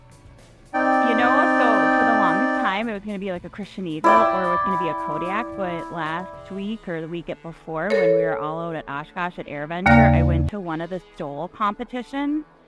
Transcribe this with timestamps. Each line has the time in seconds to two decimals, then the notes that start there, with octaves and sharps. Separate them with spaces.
0.74 C4 D#4 D5 G5
4.04 E4 D5 G5
7.90 A4 A#4 C#5
9.86 D#2 C#3 A#3 D5 F5 A#6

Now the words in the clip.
you know. So for the longest time, it was going to be like a Christen Eagle or it was going to be a Kodiak. But last week or the week before, when we were all out at Oshkosh at AirVenture, I went to one of the STOL competitions.